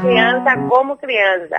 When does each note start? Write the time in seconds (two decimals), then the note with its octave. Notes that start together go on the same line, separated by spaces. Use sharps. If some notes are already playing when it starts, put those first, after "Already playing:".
Already playing: F#3 F#4
0.12 B3
0.55 C#3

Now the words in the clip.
criança como criança.